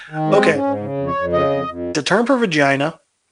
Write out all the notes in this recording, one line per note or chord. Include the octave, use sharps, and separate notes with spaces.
D#3
G#3 C4
G#2
C#4
G#2
C#3
F2
C#5
F2
C#3 D#5
F2
F2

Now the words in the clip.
Okay. The term for vagina.